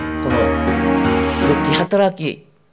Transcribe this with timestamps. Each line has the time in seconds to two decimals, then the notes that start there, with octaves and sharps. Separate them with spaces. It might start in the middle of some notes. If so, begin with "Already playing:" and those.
Already playing: D#2 D#3
0.30 D#2 A#3 C#4
0.67 D#3 F#3 A#3 C#4
1.04 D#2
1.41 D#3 F#3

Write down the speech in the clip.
その良き働き